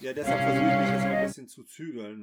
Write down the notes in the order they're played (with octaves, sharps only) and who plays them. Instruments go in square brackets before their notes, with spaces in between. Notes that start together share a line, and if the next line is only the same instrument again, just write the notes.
[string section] C2 C3 G3 C#4 [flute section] F5
[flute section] C#5
D#5